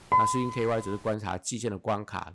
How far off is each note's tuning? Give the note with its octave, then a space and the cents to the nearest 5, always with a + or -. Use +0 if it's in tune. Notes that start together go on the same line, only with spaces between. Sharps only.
B5 +40